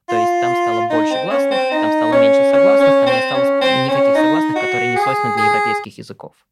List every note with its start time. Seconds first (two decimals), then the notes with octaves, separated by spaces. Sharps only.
0.09 F4
0.90 D#4
1.10 C4
1.30 C#4
1.51 C4
1.72 D#4
2.12 C#4
2.53 C#4
2.80 C#4
3.07 C4
3.34 C#4
3.61 C4
3.88 C#4
4.15 D#4
4.56 F#4
4.96 G#4
5.37 G#4